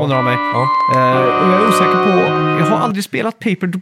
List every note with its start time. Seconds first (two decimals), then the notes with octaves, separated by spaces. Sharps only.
0.12 D4 B5
0.54 C6
1.12 F#3 D4 F#4 C5 D#5
2.26 D#3